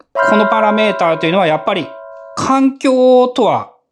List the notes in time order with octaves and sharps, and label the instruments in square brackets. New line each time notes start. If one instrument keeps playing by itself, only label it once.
[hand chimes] C#5 E5 B5 C6 F6 G6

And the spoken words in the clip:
このパラメーターというのはやっぱり環境とは